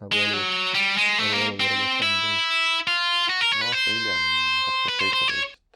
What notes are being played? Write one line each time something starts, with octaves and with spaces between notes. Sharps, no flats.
G#3
F#3
G3
G#3
A3
A#3
C4
E4
F4
F#4
A#4
C#5
B4
C5
B4
C5
C5
C#5